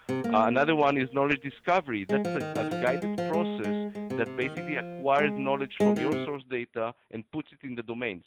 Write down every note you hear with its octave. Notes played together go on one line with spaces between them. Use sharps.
C3
A#3
G#3
F3
D#3
D#3
F3
F3
G#3
F3
G#3
G#3
G#3
C3
C3
D#3
F3
G#3
G#3
D#3
C3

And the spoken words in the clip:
Uh, another one is knowledge discovery. That's a, a guided process that basically acquires knowledge from your source data and puts it in the domain.